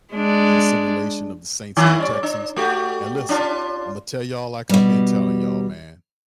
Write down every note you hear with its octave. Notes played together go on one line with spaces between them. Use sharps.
G#3 D4
D#3 A#3 E4
G3 C#4 D5
D4
A3 F#4 G4
C#4 D4 F4
B2 G3